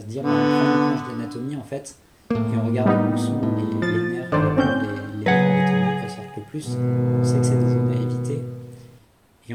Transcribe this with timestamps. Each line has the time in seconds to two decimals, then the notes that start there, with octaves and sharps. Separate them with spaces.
0.20 D3 B3
2.30 A2 A#3
2.86 G3 B3 D#4
3.43 A2
3.82 F3 A6
4.32 G1 D3 D#3 C5 D5
4.57 C4 C#4 G6
5.26 C#3 F#3 G#4 B4 F#5 G#6 A#6
6.65 G#1 B2